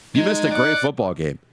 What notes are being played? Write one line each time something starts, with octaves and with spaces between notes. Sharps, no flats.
G#3 D#4
D5 F#5